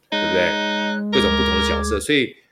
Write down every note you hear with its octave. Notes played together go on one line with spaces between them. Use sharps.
G#3 D#4 C#5 F#6
D2 A#4 D6 G#6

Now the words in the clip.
对不对？各种不同的角色，所以